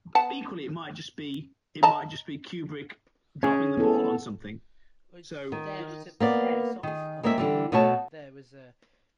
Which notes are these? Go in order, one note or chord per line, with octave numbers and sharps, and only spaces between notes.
B3 F#5 A5
D#5 A5 A#5
C#4 G#4
B3 E4 A4
D#3
A#3 B3 D5
D#3 G#4
G#3 A#3 C4 D5 E5
D3 E3 G3
B2 A3 F#4 C#5 A5